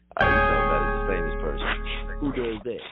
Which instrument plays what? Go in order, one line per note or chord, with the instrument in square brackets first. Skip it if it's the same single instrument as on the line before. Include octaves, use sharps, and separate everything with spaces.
[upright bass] D1 G#3 [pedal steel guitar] G#4 C#5 G5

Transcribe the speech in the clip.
All you talking about is a famous person. Who does that?